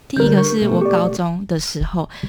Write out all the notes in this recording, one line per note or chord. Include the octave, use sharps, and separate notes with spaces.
D3 G3 A#4 G6
C#6
B2 A3
G4 D5 C#6